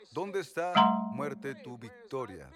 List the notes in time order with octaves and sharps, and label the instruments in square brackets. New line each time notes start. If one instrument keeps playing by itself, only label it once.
[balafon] G3 A3 F#5 A#5 C6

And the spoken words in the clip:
¿Dónde está, muerte, tu victoria?